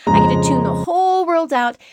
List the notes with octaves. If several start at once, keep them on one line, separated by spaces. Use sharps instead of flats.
F2 C#3 G#3 A#5